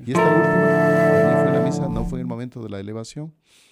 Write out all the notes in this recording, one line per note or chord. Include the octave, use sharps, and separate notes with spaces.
A2 D3 F3 A4 A#4 E5